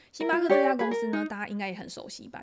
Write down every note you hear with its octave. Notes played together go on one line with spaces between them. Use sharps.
A#4
F4
G4 C#5 D5
G#4 B4
A#4
D#4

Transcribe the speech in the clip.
星巴克这家公司呢，大家应该也很熟悉吧？